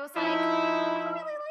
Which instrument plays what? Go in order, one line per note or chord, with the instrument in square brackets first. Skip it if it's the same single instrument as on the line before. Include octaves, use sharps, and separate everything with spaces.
[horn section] F3 D#4 E4